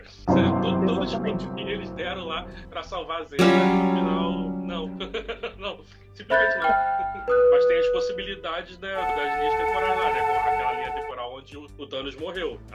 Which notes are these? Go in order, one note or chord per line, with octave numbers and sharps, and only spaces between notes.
G1 F#2 C3 E3 C5
F#3 G3 C#4 F4
C5 E5 B5 F#6 G6 A6
G5 F6
B4 D#6 F#6
A4 F#5 A5